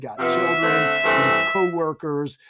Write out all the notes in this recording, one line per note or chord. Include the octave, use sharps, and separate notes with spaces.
C3 F3 B3 E5
D3 A3 C4
G2 E3 A3 C4